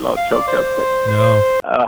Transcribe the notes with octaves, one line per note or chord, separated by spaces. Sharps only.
F5
D5
C5
C5